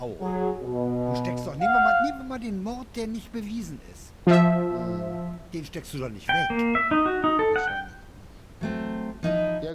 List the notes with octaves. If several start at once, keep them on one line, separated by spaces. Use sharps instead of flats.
F#3 G#4
B2
F5 F#5
F3 E5
G5
A#3
E5
D#4
F#4
D#4
A4
F#5
G5
F#3 A3 C4
F3 D#4 E4 D#5